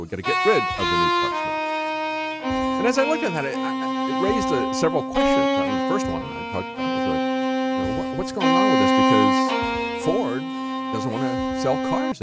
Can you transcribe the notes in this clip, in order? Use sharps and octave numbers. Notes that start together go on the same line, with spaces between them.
F#4
F4
D#4
C4
A#3
C4
C#4
C4
A#3
C4
C4
A#3
C4
C4